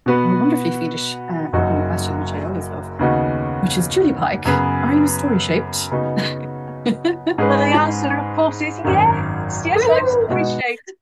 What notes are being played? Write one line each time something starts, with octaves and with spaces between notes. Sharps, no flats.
B2 B3 F#4 B4
F#1 F#2 F#3 D#4 F#4
D#2 C#3 B3 D#4 F#4
F#2 C#3 B3 G#4 B4
C#3 B3 D#4 F#4
G#2 G#3 C#4 G#4 B4
G#1 F#2 D#3
B2 G#3 B3 D#4 F#4